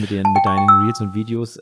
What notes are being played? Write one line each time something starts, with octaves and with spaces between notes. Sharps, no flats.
A5
G5
C#6
G5
E6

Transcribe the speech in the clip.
mit, den, mit deinen Reels und Videos.